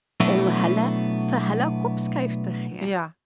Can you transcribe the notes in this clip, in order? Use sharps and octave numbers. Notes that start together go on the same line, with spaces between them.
B2 F#3 A3 B3 D4 E4